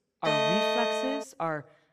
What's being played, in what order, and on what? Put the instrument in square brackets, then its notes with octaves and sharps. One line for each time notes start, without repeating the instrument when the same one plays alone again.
[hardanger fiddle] A3 D#5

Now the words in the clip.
our reflexes, our